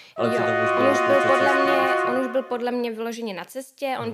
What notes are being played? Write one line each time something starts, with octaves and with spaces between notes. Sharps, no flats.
F4 F#4 D#5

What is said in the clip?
ale jo, přitom už byl on už byl podle cesty, mě, On už byl podle mě vyloženě na cestě, on hmm.